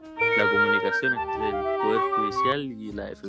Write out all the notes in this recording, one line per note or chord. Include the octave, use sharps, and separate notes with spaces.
A#4 D7
C#7
F6
F6
F6
G6
G6
G4 A5
A5
A5
F5
E5
A#5
C#6
D6
C#6